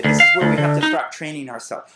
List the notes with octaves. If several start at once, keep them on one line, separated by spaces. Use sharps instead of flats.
D2
F5
D2
D3
D#4